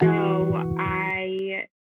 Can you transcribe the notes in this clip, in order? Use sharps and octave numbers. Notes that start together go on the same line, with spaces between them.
E3 F#4 F#5